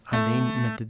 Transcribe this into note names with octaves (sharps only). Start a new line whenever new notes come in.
A3